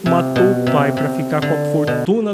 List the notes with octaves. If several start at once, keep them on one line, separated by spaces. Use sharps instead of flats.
C3
B2
C3
C3
D3
B2